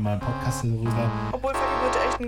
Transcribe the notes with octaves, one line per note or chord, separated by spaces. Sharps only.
C#3 C4
A2 G#3
D#4 F4 G4 A4 C#5 E5